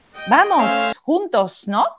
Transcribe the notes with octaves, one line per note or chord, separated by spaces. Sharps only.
D#5 G5
A3 C#4 C5 E5 F5